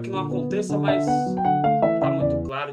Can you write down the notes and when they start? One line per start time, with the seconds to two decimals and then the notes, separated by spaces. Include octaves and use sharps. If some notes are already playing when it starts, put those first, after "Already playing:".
Already playing: A#2
0.13 D3
0.31 B3
0.50 F#3
0.69 D3
0.88 D3 E5
1.07 B3 F#5
1.26 F#3
1.37 G5
1.45 D3 F#5
1.63 A3 F5
1.82 E3 E5
2.01 C#3 E5
2.20 E2 D5